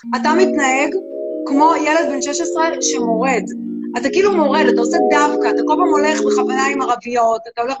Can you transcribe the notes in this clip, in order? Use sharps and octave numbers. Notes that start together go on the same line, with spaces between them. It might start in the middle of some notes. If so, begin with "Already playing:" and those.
A#3
C#4 F#4 B4 D#5
E4
G#4 C#5
F4
G#4 B4 D#5
D#4
G4 A#4 D5 F#5
F4
A#4 D5
F4
A4 C5
C4
D#4 F#4 A#4
F#3
A#3 D4
A#3
D4 F4
B3
D#4 G#4 C#5
G#3
B3 D#4 G4 C5
F4
G#4 B4 D#5 F#5
D4
F4 G#4 B4
D4
G4 C5 E5
A3
C#4 F4 G#4
D4
F#4 A4 C#5